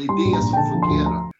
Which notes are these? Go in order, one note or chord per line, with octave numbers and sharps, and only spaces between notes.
G3 C6
A#1
A#5
A#1
G5
D3 A5
F3
C6
D2
A#5